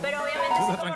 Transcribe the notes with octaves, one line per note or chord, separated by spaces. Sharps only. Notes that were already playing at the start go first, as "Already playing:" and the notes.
D#5
C#5 E5 B5
F#5 A#5